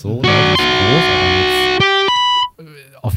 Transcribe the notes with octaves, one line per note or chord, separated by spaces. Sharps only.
F#4 D5
F#4 C6
G4
B5